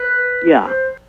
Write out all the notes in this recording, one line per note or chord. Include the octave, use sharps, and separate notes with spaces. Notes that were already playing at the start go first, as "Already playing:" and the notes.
Already playing: B4
C5